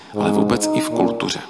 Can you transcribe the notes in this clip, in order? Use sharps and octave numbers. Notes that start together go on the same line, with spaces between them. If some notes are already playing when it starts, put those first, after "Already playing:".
G#2
D#4
A#2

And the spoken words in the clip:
ale vůbec i v kultuře.